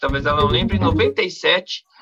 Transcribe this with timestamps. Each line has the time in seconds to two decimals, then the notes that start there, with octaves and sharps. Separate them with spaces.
0.09 C#3
0.19 A#2
0.30 F#2
0.40 G#2 G#4
0.50 A#2 F#4
0.61 G#2 A#3
0.71 F#2 G#3
0.81 G#2 C#4
0.91 F#2 D#4
1.02 G#4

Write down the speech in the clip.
talvez ela não lembre, em 97,